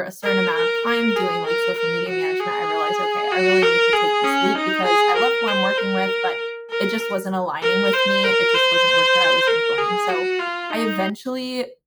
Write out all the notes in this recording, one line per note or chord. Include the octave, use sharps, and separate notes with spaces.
A#4
A#4
A#4
G#4
A#4
A#4
F#4
G#4
F#4
A#4
G#4
C#4
D#4
G#4
A#4
C5
A#4
A#4
A#4
C5
A#4
C5
A#4
G#4
F#4
F4
D#4